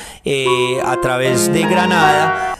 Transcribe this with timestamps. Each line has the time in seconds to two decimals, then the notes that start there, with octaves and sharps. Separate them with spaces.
0.45 F#4 B5 C#6
0.74 F4 C5
1.25 F3 G#3 D#5
1.63 G2 A#4 G#5 A#5
2.01 F#4 E5 F5 G5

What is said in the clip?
eh, a través de Granada,